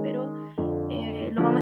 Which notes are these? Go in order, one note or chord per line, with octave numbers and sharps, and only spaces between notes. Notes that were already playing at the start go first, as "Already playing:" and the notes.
Already playing: D#3 G#3 C#4
F2 D3 F3
D3 F3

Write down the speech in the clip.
pero eh, lo vamos a